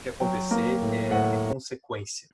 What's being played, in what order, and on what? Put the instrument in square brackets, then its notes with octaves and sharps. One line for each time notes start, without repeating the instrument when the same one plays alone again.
[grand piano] F#3 G5
A#3
A2
A2 F#5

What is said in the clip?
que acontecer é, é consequência.